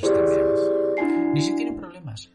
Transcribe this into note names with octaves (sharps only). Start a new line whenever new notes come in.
E4 G4 G#4 C5 D5
D4 E4 F#4 G#5 C7